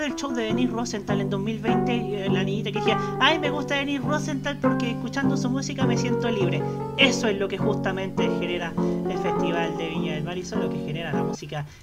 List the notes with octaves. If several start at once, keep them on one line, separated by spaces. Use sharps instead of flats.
E4
E4
C#3 F#3 B3 F4
D3 G3 B3
D3 G3 B3 F#4
D3 G3 B3
G#4
D3 G3 B3 G4
G#4
G4
F#4
D3 G3 C4 B4
D3 G3 C4
D3 G3 C4 C5
D3 G3 C4
C#3 F#3 A#3 C#4 B4
A#4
A#4
B4
C#3 F#3 A#3 C#4 A#4
G#4
A4
C#3 F#3 A#3 C#4 B4
C#3 F#3 A#3 C#4
F3 A3 C#4 A#4
F3 A3 C#4
F#4
G4
G#4
F3 A3 C#4 A4
G#4
G4
F3 A3 C#4
F#3 A#3 C#4
F#3 A#3 C#4 G#4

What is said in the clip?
del show de Denis Rosenthal en 2020, eh, la niñita que decía, ay, me gusta Denis Rosenthal porque escuchando su música me siento libre. Eso es lo que justamente genera el Festival de Viña del Mar y eso es lo que genera la música